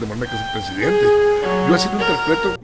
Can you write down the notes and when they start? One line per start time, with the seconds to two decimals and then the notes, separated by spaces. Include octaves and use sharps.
0.24 G5
0.82 G#4
1.43 F#3
1.99 A#4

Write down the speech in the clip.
de Morena, que es el presidente. Yo así lo interpreto,